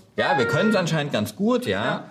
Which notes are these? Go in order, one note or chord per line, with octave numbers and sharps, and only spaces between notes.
D#5
G#5
A#4